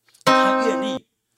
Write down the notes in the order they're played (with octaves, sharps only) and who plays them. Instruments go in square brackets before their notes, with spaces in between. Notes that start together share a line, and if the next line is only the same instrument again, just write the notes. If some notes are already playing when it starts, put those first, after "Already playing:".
[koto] C4 D#4